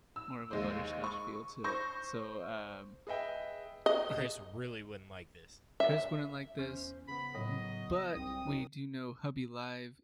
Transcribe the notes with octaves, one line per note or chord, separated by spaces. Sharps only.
E6
D#2 G#3 C5
C#6
C5 C#6 G6 A#6
G#4 B4 D#5 E5 G5
D#5
E5
E2 C#4 C5
C#3 B3 B5
A2 F#3 D#5
C2 G2 G3 C4 D#6
F#3 D#4 A#4